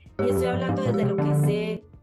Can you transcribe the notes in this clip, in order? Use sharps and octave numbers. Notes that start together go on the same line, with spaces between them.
G#2 G4
G2
F2
F3
G2
G#2 G#3
A#2
G4
C3
D3 F3
F3